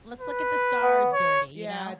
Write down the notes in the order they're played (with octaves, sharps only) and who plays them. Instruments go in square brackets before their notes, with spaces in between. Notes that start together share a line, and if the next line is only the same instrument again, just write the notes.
[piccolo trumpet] B4
[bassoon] B3
[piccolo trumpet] C#5